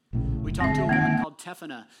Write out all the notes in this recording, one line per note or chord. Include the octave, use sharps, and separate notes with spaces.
A#1 A2 C#3
F#1
D3 G#3 C4 E5
D#3 A#3 C4 F#5